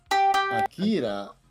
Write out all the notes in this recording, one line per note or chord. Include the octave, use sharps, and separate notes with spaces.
G4
G4